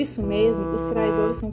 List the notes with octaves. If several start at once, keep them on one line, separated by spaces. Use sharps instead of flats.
E3
E3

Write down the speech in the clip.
isso mesmo, os traidores são